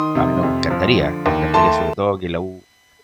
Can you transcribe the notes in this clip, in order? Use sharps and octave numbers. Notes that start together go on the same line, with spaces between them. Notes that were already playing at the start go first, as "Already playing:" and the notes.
Already playing: D#3 C6 D#6
C3
F2
F3
D3
D#2
A3 A5 C6